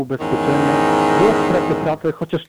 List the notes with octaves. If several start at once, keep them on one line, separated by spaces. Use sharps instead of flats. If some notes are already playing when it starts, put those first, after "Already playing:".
E2 G#2 D#3 C#4